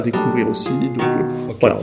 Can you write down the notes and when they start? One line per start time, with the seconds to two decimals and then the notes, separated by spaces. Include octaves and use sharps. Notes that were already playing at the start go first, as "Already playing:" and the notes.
0.13 F#3 G3 A3 D4 D#5
0.66 F4 G#4
0.99 B2 D#3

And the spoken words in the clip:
découvrir aussi. Donc voilà,